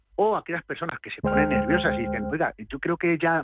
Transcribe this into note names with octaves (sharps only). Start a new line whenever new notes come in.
D2 G#3 C5 G5 F6